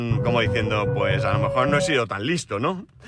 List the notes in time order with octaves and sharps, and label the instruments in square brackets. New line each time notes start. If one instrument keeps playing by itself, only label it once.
[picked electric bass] A#2 C#3
[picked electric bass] G#3 [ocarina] B4
[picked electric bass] D#3 F#3
[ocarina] B4
[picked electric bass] F#2 A#2
[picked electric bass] G#2 B2 [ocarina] A#4
[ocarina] B4
[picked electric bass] A#2 C#3
[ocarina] C#5
[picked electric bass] A#2 C#3
[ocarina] C#5
[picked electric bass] A#2 C#3
D#3 F#3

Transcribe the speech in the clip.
como diciendo, pues a lo mejor no he sido tan listo, ¿no?